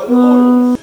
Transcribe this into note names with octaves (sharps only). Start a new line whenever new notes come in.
B3